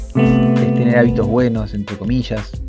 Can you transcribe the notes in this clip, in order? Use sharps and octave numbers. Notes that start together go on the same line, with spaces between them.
C3 A3 B3